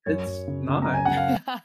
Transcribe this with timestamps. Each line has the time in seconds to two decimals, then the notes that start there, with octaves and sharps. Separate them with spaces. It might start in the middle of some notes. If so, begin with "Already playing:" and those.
0.06 F#2 C#5
0.27 F#2
0.48 C#3
0.68 C#3
0.82 A#5
0.88 F#2
0.94 G#5
1.05 C#3 F#5
1.17 F5